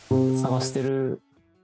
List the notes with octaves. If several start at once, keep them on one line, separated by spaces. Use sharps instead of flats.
C3